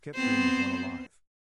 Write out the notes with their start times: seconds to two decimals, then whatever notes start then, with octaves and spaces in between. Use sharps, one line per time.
0.15 B3 C4 C5